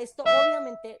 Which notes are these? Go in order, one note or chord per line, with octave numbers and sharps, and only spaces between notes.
E5